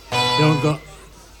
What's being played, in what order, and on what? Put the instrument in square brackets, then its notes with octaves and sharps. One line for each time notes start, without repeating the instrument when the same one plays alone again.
[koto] B2 [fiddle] B4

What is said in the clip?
jonka